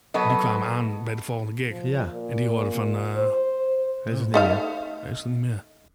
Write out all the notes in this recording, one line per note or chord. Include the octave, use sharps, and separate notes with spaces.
F#3 B3 A4 D#5
F3
A#2
C5
A3 D#4 F5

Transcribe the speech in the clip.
Die kwamen aan bij de volgende gig. Ja, En die hoorden van. eh, hij is het Oh. niet meer. Hij is er niet meer.